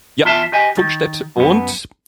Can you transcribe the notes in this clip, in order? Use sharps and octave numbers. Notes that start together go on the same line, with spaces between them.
E2 F4 E5 A5
G4 D#5 G#5
D#3
F#2 B3